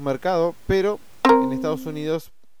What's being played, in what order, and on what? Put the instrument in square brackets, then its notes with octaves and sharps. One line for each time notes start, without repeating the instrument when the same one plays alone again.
[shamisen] C4 A#4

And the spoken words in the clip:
mercado, pero en Estados Unidos